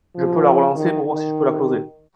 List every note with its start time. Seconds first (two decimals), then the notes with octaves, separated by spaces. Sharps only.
0.16 F3
0.76 D#3
1.05 D#3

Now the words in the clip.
je peux la relancer pour voir si je peux la closer?